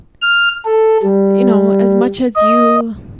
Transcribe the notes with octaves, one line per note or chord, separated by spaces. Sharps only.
F6
A4
G3
D#5